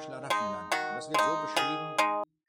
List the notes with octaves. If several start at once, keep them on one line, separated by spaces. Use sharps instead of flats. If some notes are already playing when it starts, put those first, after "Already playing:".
Already playing: D#3
G#3 D#4
D#3 F#4
G#3 D#4
D#3 G#4
G#3 D#4